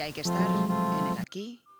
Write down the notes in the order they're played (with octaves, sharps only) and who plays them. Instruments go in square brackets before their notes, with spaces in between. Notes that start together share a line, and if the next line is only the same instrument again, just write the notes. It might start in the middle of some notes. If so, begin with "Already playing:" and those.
[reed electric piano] F3 [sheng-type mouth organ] A3 C4 F4
[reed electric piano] F#3
G#3
[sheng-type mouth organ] A3 C4 F4